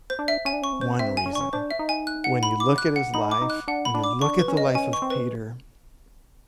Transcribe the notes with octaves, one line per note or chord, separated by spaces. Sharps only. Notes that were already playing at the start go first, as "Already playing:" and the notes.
C5
D4
E5
C#4 G#5
D4
C#4 C#6
C4
C#4 C5
C4
C4 E5
G#5
C#4
D4
C#6
C#4
D4 C5
E5
D#4
G#5
F#6
F#5
B5
D6
F#6
F#5
D#4 B5
D6
D#4
F#6
D4 F#5
B5
D4
D6
D4 C#6
B4
C#4
D#5
C#4 G#5
C#6
C4
B4